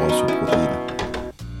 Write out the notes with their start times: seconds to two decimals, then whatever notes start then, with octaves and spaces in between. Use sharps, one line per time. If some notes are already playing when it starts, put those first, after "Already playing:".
Already playing: B2 F#3 C#4
0.09 B3 D#4
0.28 C#4 E4
0.47 B2 F#3 B3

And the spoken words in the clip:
ratio de protéines.